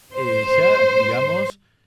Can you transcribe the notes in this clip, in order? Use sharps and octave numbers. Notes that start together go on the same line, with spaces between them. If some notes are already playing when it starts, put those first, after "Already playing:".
C5